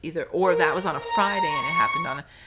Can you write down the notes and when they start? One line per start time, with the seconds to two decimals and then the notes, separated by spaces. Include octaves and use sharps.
0.42 A#4
1.05 A#5
1.53 C#6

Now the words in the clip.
either or that was on a friday and it happened on a